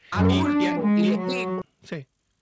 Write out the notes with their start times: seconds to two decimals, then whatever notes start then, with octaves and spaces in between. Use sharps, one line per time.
0.15 F#2
0.46 D4
0.81 G#3
1.20 F#3